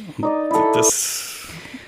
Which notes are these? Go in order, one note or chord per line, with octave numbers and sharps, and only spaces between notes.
D#4 D5 D#5
E4 A4